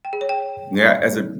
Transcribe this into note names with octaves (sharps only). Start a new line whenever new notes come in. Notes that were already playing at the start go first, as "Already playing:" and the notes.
G5
G#4
C#5
G5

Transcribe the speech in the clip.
Ja, also